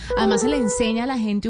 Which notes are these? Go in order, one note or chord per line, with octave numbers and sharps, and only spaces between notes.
B4
G4
A#4
A4
B4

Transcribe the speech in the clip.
Además, se le enseña a la gente